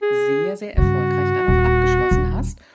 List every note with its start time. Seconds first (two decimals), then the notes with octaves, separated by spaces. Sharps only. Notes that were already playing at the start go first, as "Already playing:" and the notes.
0.02 G#4
0.77 G2 C#3 F#4
1.48 D#1
2.11 D#1